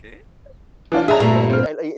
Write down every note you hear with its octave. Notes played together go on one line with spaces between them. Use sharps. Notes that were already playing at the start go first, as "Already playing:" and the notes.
E3 D4 F4
G#4 E5 A5 A#5
G2 A#2 A3
C4 F6